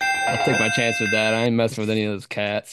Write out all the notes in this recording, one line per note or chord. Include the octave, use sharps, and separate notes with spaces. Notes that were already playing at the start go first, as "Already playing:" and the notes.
G5 G6 C7 E7
G5
F5
F5
G6 C7 E7
G6 C7 E7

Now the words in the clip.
hey, I'll take my chance with that. I ain't messing with any of those cats.